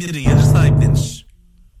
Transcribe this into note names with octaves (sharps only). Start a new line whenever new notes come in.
G1 A#2 D3